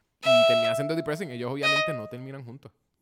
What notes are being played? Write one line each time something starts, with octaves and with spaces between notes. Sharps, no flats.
E5
D#5